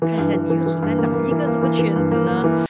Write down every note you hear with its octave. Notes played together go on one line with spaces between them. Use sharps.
E3
G2
E3
E3
E3
G2
A#3
A#3
E3
A#3
E3
E3
G2
A#3
A#3
E3